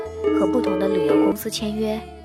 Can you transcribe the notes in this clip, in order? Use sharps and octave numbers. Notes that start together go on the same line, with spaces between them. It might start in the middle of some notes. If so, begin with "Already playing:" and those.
Already playing: A4
D#4 G#4
A4 C#5
D#4 G#4 B4